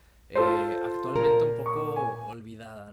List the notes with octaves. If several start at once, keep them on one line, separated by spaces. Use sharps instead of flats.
F4 A4 C5
A#2 A#4
C#6
G#5